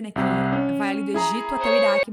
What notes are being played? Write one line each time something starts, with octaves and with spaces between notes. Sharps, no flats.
C2 C3
C#4
E4 G#4 A#5
C5 C#5